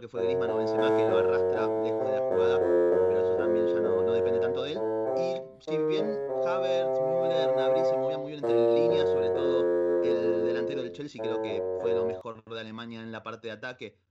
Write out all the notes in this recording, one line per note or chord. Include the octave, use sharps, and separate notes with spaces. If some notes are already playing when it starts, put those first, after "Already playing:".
F#2
A2
A2
F#2
A2
C3
F#2
F2
F#2
F2
F#2
A2
C3
D#3
C#3
C3
A#2
F#2
F2
A2
F#2
F#2